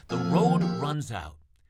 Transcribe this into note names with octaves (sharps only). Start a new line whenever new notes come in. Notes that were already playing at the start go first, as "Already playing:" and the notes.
F2 E5 F5 G#5 D#6
D#2 F3
G4 E5 C6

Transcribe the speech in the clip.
The road runs out.